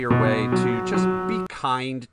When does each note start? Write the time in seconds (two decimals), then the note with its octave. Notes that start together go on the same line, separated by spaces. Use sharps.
0.10 B2
0.52 F#3
0.94 F#3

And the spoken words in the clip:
your way to just be kind